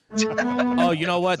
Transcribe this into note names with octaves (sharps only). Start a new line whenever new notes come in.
A3
B3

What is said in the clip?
All of those Oh, you know what?